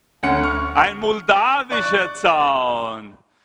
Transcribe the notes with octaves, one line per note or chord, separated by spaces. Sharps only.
D2 C#4 F#5 C#7
C#6 F6
D5 C#6 F#6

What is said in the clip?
ein moldawischer Zaun.